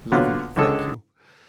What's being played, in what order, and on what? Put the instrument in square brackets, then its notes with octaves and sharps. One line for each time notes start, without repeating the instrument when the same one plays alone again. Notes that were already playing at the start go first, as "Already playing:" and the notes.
[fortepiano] A#2 D3 F#3 B3 F4 F#4
C#2 D3 G#3 A4